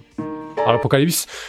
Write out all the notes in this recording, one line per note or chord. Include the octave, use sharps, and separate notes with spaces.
D#3
A4 D5 G#5 A#5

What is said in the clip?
par l'Apocalypse.